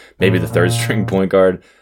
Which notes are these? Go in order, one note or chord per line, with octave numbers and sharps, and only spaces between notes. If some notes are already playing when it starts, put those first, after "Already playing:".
A2
A#2